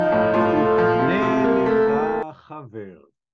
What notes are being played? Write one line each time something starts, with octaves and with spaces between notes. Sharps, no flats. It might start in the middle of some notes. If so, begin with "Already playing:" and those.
Already playing: F3 D#4
A2
A2 F4
A3
F3
C3
C3
A#3
A3
A3